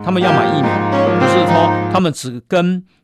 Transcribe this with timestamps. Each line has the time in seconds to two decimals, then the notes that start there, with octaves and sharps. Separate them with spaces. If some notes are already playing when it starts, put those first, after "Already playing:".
Already playing: G#2
0.21 F3 A#3 G4
0.63 G#2 D#4
0.92 C#4
1.05 F3 A#3
1.20 C4
1.47 G#2 D#4